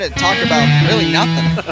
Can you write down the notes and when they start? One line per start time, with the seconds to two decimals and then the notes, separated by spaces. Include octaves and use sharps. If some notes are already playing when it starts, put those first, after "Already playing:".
0.17 C#4
0.31 A#3
0.45 A#3
0.60 D3
0.81 E3